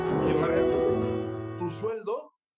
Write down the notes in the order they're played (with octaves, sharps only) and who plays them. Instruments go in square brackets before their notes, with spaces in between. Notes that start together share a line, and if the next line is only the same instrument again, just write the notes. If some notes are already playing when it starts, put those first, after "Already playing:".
Already playing: [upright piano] E2 [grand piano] F#4
[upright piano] C3 D#3 G3 C4
E3
B3 E4 B4
[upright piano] E3 [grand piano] F#4
[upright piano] B3 E4 G4
A2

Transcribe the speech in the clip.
Pero realmente tu sueldo,